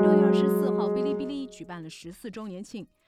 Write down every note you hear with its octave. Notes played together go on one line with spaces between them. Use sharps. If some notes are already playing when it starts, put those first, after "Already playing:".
Already playing: F#3 G#3